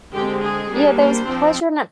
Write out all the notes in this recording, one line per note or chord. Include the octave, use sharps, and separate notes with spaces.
D3 G#3 C4 G4
G#4
G3 A#3 D4
C5
F3 C4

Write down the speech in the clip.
yeah, there was pleasure in it.